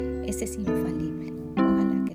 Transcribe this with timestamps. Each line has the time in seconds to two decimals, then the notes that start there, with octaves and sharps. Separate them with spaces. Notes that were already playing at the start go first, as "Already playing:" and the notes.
Already playing: C4 F#4 B4
0.67 E3 B3 D#4 A4
1.57 G3 C4 E4